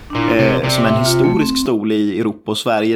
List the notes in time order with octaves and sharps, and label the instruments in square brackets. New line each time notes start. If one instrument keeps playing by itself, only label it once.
[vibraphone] D4
[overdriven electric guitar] A#2 [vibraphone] E4
[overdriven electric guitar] C3 [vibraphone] A#4
[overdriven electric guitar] C3 [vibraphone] D5
[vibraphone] E5
F4
A3
C4